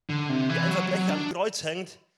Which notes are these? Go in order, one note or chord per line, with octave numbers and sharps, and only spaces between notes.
D3
C3
E3
F#3
F#3
D4